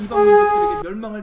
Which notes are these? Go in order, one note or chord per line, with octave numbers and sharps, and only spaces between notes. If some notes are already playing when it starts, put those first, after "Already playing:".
G#4